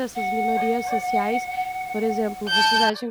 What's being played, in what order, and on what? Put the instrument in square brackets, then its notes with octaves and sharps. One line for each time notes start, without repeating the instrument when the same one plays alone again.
[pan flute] F#5
[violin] A5 G6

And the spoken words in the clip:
a essas minorias sociais? Por exemplo, vocês acham